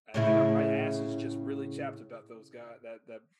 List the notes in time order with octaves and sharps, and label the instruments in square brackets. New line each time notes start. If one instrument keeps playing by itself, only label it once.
[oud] A2 C#3 E4